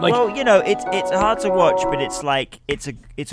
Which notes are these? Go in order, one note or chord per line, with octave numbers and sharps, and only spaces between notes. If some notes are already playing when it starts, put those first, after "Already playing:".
Already playing: B3 D4
A5
G#3 B5
A5
B3 D4
G#5
F#3 F#5
C#4 E4
F#3
C#4 E4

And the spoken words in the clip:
Like well, you know, it's it's hard to watch, but it's like it's a it's